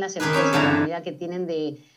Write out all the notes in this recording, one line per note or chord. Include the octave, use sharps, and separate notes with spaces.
D#3 D#4 G4 G#4 B4
C4 C#4 D#4 G#5
G2 D3 E3 G3 A#5